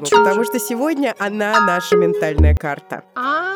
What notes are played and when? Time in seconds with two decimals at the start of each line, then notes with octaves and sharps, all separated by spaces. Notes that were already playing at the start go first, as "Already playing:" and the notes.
0.12 G#4 A#5 F6
1.54 A#5 D#6 F6 G#6
1.92 G#4
2.38 D#2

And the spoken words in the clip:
Почему Потому же? что сегодня она наша ментальная карта.